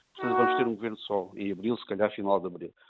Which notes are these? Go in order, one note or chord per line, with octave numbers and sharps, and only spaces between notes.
A#3 D#4 F#4